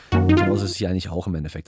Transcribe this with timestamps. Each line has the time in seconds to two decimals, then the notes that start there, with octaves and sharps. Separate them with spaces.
0.12 F#2 D#3 A#3 C#4 F#4
0.29 D#4
0.37 F4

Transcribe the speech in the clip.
Und genauso ist es hier eigentlich auch im Endeffekt.